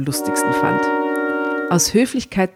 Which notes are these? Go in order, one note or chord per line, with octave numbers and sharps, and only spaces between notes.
C#4 D4 F#4 A#4